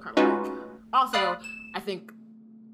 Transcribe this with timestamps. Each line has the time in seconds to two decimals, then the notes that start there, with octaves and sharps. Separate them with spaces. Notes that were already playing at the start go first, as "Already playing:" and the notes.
0.17 G#3 C#4 D#4 F4 F#4 B4
1.13 D5 F5 B5 D#6 F#6
1.44 E7